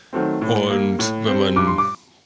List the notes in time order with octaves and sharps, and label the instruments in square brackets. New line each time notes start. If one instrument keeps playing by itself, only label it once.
[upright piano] D#3 F#3 A3 C4
A2
G3 A#3
A2
G3 C4
G2 D6
C6
D6